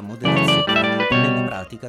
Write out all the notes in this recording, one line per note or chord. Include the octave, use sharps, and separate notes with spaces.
F#2 C#3 E3 A3 D5
C#5
D5
A2 G3 D5
E5
D5
B4
B2 G3 C#5